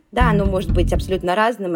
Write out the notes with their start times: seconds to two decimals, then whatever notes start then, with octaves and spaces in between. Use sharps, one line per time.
0.21 E3
0.45 D3
0.69 F1
0.95 D3